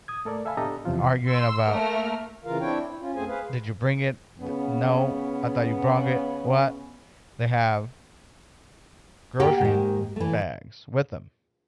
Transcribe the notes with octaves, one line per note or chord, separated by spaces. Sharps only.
D#6 G#6
A3 A4 A#4 D5
A4 E5 F5 G#5 B5
B3 D4 G4 A4 D#5 A#5
E2 C3 F3 F4
C6 E6
A3 A#3 A#4 F6
C#3 E3 F4 A#4 F5
C4 D4 E4 C#5 G5
E4
C#4 F4
F#2 A3 C4 G#4 C5 G#5
G#4 B4 C5 F5
C#3 B3 C#4
A#3 G4 F#5 G5
G#2 D#3
E3 A3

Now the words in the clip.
They're arguing about did you bring it? No, I thought you brought it. What? They have grocery bags with them